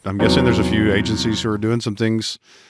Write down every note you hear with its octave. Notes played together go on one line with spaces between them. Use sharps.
E2 C3 F#3 B3 D#4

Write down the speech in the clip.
I'm guessing there's a few agencies who are doing some things